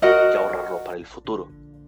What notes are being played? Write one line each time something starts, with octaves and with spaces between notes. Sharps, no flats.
F#4 A#4 D#5 F#5